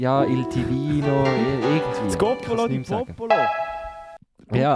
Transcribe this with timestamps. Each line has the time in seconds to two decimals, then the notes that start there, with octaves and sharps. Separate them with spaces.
0.16 E4 F#4
1.02 A3 G4
1.25 D4 G4 A#4 F5
1.61 G3 B3 C#4 D4
2.25 D5
3.30 E5 G#5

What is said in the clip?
Ja, Il Divino, i- irgendwie. Scopolo di. Popolo. Ja.